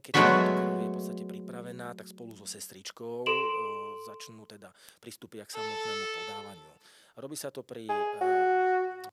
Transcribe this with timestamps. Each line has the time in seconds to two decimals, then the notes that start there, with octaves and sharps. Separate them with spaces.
0.14 F#3 G#3 A3 B3 F#4 E5
3.26 A4 C6 D7 E7 F#7
5.55 A4
7.89 G#4
8.21 F#4